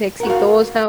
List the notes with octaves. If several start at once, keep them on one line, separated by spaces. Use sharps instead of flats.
F#4 A#4 F5 F#5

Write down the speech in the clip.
exitosa